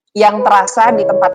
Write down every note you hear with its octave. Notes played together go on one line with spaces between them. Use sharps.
B4
C#3 E3 G#3 C#5